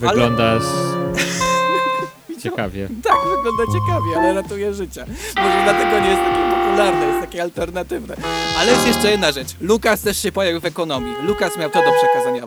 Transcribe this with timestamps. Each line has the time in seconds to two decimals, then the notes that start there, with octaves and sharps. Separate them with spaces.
0.14 C#3 F3 D5
1.41 C5
3.12 C#5 C#6
3.46 C6
3.68 G#2
4.15 E4 A5
5.38 F4 G4
8.24 E3 G#4
8.68 D#2 F3 G3
10.95 G#4
11.73 B4 G#5